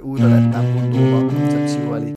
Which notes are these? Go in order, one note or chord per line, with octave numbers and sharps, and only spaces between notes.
A#2
B2
C3
D3